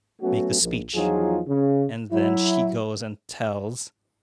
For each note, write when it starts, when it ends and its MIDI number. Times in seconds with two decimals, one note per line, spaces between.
0.22 0.60 54
0.22 0.60 57
0.22 0.60 59
0.22 0.60 61
0.22 0.60 66
0.61 0.83 34
0.95 1.41 40
0.95 1.41 53
0.95 1.41 54
0.95 1.41 63
0.95 1.41 65
0.95 1.41 68
1.48 1.87 49
2.12 2.75 54
2.12 2.75 64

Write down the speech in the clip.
make the speech. And then she goes and tells